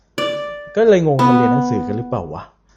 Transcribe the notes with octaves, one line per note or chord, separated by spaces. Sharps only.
D5
B3